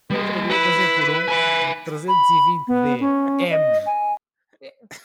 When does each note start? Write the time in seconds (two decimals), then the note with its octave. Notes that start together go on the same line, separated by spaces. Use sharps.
0.10 G3 D#5
0.50 E4 B4
1.28 B4 E5 G#5
2.08 B5
2.68 B3
3.00 C#4
3.51 D#5
3.86 G#5